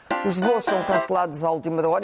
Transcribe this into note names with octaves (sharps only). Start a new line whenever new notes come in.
C4 D4 F4 G4
B3 B4 D5 F#5
G3 G#3 C4 E4 G5
E4 G4 C5 E5